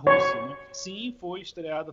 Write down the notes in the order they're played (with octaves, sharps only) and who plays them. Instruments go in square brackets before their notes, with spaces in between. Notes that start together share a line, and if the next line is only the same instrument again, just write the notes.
[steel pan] C#5 C#6